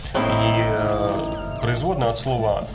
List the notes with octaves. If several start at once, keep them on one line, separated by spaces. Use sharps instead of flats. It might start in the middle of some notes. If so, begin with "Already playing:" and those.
D#2 A2 C4 D#4 E4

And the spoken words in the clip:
И э, производное от слова